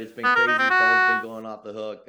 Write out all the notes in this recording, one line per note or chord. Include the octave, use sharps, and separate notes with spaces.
B3
A#4
D#4
C4
F#4